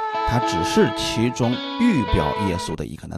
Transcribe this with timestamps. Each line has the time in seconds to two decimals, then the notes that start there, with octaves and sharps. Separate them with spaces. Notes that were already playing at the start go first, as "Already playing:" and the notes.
Already playing: A4
0.14 E4
0.42 E4
1.43 B3
1.52 C#4 B4
2.08 A3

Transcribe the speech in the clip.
他只是其中预表耶稣的一个呢。